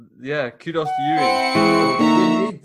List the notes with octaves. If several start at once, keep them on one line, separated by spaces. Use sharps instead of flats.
F#5
C4 E4 C#7
E2 E3 G#3 C#6
D3 A#3 D#4 E5 A#5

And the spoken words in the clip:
yeah, kudos to you, Ian. Well, Ian Reed.